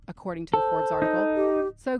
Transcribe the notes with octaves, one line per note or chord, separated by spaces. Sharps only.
A4 C5
D#4
G4